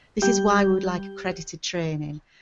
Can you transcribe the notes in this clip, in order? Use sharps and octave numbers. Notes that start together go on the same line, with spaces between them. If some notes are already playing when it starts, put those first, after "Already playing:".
G3 G4 G6